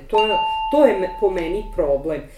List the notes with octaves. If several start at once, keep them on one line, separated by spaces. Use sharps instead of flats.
A5 F7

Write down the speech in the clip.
To je, to je po meni problem.